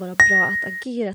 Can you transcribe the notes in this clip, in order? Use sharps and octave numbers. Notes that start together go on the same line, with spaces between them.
A#6